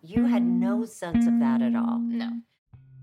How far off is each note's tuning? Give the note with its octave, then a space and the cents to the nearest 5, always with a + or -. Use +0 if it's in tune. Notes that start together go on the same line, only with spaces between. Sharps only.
A#3 +45
A#3 +10